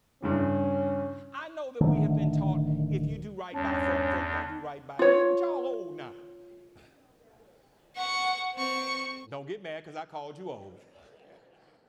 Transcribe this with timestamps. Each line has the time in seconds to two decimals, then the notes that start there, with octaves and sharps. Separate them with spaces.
0.22 G2 C#3 E3 C#4
1.81 D1 D3 D#3 A3
3.54 E2 G2 C#4 A5
4.99 F4 C#5
7.96 F#5 C#6
8.55 C4 C#6